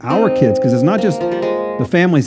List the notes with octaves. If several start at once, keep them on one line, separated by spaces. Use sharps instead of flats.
C4 D#4
A#3
F3
G3
G#3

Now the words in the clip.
our kids, because it's not just the families